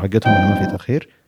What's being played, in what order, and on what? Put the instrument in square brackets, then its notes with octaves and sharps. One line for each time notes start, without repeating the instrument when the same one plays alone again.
[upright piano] G1 G2 F3 C4 D#4 [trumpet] G5